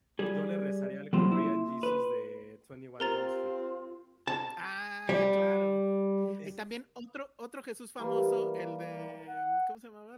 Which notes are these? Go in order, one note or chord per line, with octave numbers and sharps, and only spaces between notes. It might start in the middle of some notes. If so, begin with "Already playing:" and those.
G3 G#4
F#3 G3 A#3 C4 F4 C6
E4
B4
C4 F4 G4 A#4 A#5 A6
A5
G3
E3 G3 A#3
F#5